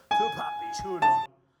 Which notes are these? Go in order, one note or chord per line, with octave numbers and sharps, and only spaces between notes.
G#5
A5